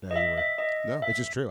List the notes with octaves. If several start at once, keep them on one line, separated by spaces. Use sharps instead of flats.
D#5
E5
E5
D#5
E5